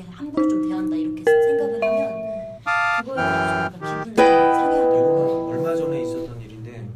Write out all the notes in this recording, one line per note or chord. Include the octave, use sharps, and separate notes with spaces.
D#4
A#4
E5
F5 A5 D6 D#6 F6
F#2 E3 G5 F6
D#3 G4
B3 E4 B4 D#5 G5